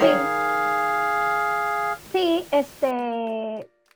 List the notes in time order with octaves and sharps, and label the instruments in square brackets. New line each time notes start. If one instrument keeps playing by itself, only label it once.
[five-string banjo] D#3 C#5 G#5 [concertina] G#4 F5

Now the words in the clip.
Sí. sí, este,